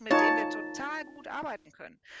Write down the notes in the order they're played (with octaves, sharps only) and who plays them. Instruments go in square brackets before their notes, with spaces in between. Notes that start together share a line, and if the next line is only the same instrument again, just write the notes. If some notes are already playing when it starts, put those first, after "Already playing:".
[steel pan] D#4 F4 C#5 [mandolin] A5